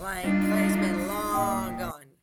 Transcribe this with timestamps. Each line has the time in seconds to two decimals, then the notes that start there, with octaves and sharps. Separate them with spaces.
0.24 G3 D4 D#4 F4
1.32 A#2 D#5 G5 D#6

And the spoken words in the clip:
Like, Clay's been long gone.